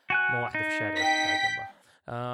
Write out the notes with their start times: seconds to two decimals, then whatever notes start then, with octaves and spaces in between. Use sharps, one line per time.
0.10 F#4 G#5 F#6
0.55 D#4
0.96 G5 B6